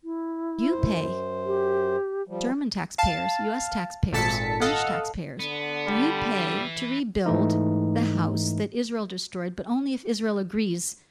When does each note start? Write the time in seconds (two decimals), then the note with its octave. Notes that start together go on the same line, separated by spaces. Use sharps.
0.04 E4
0.70 F#2 C5
1.46 G4
2.27 F3 G3
2.98 F5 A5
4.12 G#1 A#2 A4 A5 B6 C#7
4.61 A4 D#5 F5 F#5
5.40 D3 B3
5.88 G3
6.36 B4 E5
7.26 G#2 E3 A3 D#4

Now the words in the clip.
You pay. German taxpayers, US taxpayers, French taxpayers. You pay to rebuild the house that Israel destroyed, but only if Israel agrees.